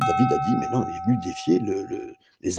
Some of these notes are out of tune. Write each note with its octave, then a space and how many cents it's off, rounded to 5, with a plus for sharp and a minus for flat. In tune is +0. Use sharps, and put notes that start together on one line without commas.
G5 -40 E6 -25